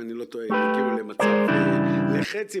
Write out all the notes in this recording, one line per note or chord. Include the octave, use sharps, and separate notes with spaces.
A3 G4 B4
G#3 G#4 A#4 C5 D5
G2 C#3 E3 G3 D4 E4